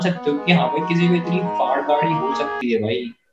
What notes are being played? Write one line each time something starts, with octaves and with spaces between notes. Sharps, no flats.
B3
G#3
D#4
F#4
B3
G#3
D#4
F#4
D#4
A#3
G#4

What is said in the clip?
सकते हो कि हाँ भाई किसी को इतनी फाड़ गाड़ी हो सकती है भाई